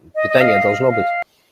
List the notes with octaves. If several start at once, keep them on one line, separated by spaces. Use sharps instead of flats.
D#5
D#5
F5
F5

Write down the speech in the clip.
питание должно быть